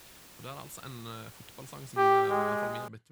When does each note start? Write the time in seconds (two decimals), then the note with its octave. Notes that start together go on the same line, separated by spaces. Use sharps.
1.97 G4
2.30 G#3